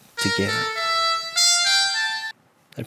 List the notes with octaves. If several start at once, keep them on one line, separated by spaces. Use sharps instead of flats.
A#4
A4
E5
F5
G5
A5